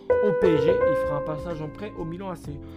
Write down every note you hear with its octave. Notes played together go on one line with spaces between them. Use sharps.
B4
A4
A#4
B4
C5